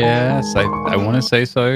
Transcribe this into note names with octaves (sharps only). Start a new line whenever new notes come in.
D#3 G#5
G#3 A5
D#3 C#6
C6
C#6
A3 C#6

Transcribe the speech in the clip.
Yes, I I want to say so.